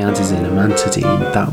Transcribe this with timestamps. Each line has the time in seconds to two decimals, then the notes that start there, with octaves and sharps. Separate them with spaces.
0.07 C#3 F3 G3 A#3
0.27 A2 D#3
0.68 F#4 G4 A4 A#4 C5
1.02 F4 D5
1.19 D2 G#2 F#3 F#4 B4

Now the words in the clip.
added in amantadine, that